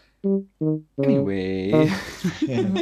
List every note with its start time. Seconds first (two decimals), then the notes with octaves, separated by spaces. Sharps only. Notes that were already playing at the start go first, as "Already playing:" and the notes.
0.24 G3
0.61 D#3
0.98 C#3
1.72 D#3